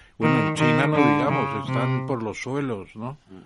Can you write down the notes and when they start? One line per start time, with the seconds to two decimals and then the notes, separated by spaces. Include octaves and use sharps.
0.21 D#3
0.57 D#3
0.93 D3
1.29 C#3
1.65 C3